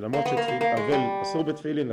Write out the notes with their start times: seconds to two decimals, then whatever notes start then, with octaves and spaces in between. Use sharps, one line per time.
0.13 A#3
0.25 B3
0.37 A#3
0.48 A#3
0.61 A#3
0.77 G#3
0.92 G3